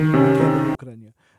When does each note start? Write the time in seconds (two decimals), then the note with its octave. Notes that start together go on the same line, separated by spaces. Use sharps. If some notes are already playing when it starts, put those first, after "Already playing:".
Already playing: D#3
0.14 C3 C#4
0.40 D#3 C4 D#4